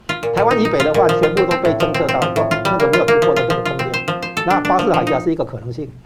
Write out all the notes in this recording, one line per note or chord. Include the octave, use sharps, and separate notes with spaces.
F4
A#2
A#2
D#4
D#4
F4
A#2
F3
F4
C4
C4
A2
F3
C4
C4
F3
A2
F4
G3
A#3
F4
A#3
F3
F4
F3
F4
C4
C5
F3
C5
A4
D4
D4
F3
F3
D#4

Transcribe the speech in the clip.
台湾以北的话全部都被侦测到了，那个没有突破的这个空间。那巴士海峡是一个可能性，